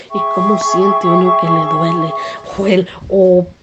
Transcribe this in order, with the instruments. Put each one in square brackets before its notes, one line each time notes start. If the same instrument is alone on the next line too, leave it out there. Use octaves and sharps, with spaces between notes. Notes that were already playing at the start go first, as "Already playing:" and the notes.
[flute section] G#4 E5 G5 C#6